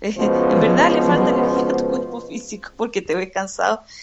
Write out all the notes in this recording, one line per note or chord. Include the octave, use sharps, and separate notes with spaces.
C#2 B2 F3 C5